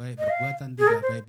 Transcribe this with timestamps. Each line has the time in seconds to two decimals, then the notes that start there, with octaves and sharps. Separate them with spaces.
0.19 D#5
0.30 F5
0.79 G#4
0.88 A#4
1.02 C5